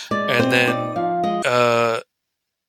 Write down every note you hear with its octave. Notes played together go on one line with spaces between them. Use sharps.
G#3 D5
C4 C5
D#4 D5
F3 F5
G#3 D#5